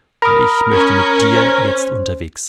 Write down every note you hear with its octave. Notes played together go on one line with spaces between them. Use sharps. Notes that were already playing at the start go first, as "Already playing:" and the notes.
A#4 B5 D#6
C#4
C5